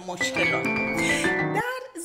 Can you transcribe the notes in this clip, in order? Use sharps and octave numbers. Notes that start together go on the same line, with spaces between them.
C4 B6
E3 D7
C#7
C3
A3 D7
C4 D7
C#7
E3 C7
D4 B6
F#3 A6
D#3 B6